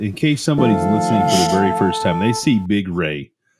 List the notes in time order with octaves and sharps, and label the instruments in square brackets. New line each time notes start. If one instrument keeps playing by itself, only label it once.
[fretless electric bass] D#3 F3 A3 [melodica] A4 [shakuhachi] F5